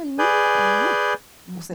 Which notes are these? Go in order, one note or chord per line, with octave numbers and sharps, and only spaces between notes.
G#4 B4 D5 G#5 G6